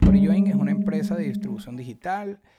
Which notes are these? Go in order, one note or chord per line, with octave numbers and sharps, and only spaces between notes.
G3 G#3